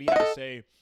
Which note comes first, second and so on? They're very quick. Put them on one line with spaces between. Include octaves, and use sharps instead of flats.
E5 F#5 D#5 A4